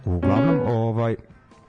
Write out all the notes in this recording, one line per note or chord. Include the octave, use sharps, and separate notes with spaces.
B2 C#4
C#4
B3